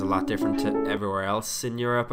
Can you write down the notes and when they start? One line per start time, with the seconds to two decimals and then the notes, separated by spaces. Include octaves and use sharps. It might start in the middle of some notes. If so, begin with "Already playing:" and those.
Already playing: C#4 D4
0.17 F#4
0.41 C#4 E4
0.57 G#4
0.66 A3
0.74 A4